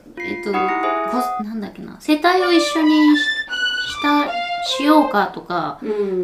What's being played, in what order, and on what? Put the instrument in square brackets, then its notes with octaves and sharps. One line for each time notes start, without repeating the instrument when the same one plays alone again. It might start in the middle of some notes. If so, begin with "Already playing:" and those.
[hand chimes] F4 C7
D#4 G4 F#5 B5 D#6 C#7
E4 A#6 C#7
G#4 C5 E5 G#5 D#6
F#5 D#6
[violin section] D5
B5
A6
F#6
D6
F5
C5